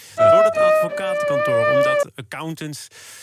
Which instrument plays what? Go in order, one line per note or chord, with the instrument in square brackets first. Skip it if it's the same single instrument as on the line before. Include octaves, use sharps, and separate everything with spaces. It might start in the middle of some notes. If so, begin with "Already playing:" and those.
[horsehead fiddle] E5
D#5
D5